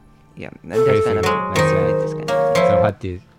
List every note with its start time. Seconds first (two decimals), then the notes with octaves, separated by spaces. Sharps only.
0.74 A4
1.23 F#3 G#3
1.56 D#3 D#4 C5
2.28 A#3 C#5
2.55 F3 E4